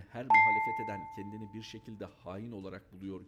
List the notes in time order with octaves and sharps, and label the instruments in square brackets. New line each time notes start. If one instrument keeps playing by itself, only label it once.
[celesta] A5 C7